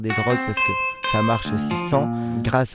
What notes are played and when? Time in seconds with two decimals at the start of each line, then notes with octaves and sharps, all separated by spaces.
0.10 F#4
0.30 C4
0.57 C5
1.04 C5
1.45 D2
1.71 F3
1.92 A#2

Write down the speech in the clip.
des drogues parce que ça marche aussi sans grâce